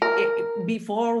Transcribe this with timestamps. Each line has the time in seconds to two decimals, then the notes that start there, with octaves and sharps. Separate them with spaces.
0.02 A#4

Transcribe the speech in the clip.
it, before